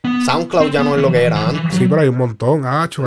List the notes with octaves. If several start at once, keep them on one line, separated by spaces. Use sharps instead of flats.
B3
C4
B3
E3
E3
E3
E3
F#3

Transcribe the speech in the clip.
SoundCloud ya no es lo que era antes. Sí, pero hay un montón, hacho.